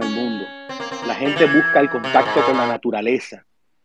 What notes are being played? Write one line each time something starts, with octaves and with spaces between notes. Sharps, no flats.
C#4
C4
A#3
C4
A#3
G3
E3
C3
A#2
G#2
A#2
A#2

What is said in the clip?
el mundo. La gente busca el contacto con la naturaleza.